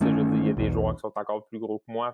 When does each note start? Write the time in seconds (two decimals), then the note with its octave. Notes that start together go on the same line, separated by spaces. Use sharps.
0.01 G1 D#3 A3 C#4
0.57 B1 E2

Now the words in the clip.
Je veux dire, il y a des joueurs qui sont encore plus gros que moi.